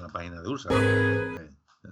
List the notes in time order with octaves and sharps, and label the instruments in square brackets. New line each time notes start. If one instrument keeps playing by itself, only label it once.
[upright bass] G#1 E3 [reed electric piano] C4 A#4 [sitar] G#4 B4